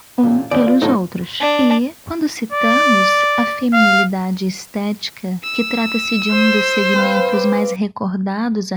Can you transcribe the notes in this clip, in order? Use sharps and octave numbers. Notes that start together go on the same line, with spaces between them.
A1 A#2
D#2 D5
F4
A2 D3 F3 D#4
D4
D5
F5
E6
C5
C4 B4 F5
D6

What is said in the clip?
um pelos outros. E quando citamos a feminilidade estética, que trata-se de um dos segmentos mais recordados a